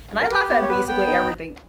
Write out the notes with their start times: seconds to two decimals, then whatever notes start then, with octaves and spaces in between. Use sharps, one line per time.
0.21 A#4
0.31 G4 B4
0.50 B3
0.62 C#5
0.69 B3 B4
0.88 B3 G5
1.07 D#4